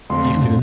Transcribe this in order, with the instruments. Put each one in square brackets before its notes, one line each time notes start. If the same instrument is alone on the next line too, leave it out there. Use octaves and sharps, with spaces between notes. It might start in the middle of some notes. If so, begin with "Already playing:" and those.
[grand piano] F2 D3 F3 A3 C6